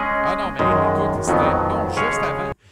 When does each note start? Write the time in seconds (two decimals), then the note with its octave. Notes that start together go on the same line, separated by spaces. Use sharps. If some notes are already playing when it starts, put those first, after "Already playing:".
Already playing: G#3 C#4 G#4 D#5
0.59 F#2 D#3 G#3
1.28 F2 D#3 F#3 B3
1.96 C#3 G#3 C#4 G#4 C#5